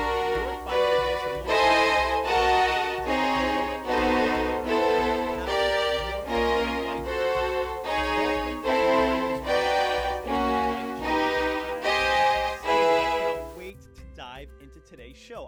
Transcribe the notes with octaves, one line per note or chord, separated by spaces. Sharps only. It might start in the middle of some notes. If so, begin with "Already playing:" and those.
Already playing: D4 F#4 A#4
F#4 B4 D5
E4 A4 C5 D#5 G#5
F#4 A#4 D#5 F#5 A5
C4 D#4 G#4 C#5
B3 D#4 F#4 A4 C5
B3 E4 A4 C5
G4 A#4 D5
A#3 C#4 F4 A#4 D#5
F#4 A4 C5
D#4 G#4 C#5
C4 E4 A4 C5
D#4 F#4 B4 D5 G5
A#3 C#4 F#4
D#4 G4 B4
G4 C5 D#5 G#5
E4 G#4 B4 E5